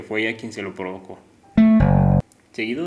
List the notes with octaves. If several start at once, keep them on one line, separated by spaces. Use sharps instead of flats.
A3
F#1